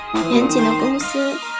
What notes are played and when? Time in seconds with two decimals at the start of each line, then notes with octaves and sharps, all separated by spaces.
0.14 A2
0.23 E3
0.32 B2
0.40 A#2
0.49 D#3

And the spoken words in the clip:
严谨的公司